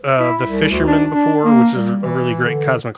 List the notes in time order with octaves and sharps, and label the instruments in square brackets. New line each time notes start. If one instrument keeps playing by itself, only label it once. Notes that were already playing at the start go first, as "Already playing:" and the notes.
[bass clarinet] E4
C2
D2
D4
D4
A#3
G3
E3
D3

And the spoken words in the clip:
uh, The Fisherman before, which is a really great cosmic